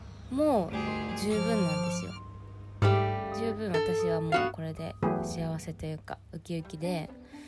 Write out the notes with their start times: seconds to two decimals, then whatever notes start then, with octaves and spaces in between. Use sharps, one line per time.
0.68 D2 G3 G#4
1.29 F3 D6 F6
2.82 G#2 G3 A3 G4
3.74 A4
4.32 B3 F#4 F5
5.03 E3 F#3 A3 B3 G4 G#4